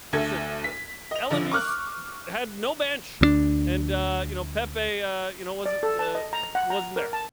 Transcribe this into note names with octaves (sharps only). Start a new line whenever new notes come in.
D2 A3 A4 G#6
B6
D#5 F7
A1 D3 F3
C#6 D6 F6 F#6
D2 A#3 D4
D5
A4
A5
D#5
A#5
F#5
A#5
A#4
A5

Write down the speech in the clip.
Listen, uh, LMU had no bench, and uh, you know Pepe, uh, you know wasn't uh, wasn't there,